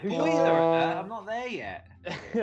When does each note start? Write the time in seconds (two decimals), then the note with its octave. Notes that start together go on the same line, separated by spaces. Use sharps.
0.12 E3